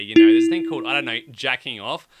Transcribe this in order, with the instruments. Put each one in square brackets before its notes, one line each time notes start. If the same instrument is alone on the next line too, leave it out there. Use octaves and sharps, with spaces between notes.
[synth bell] E4 F7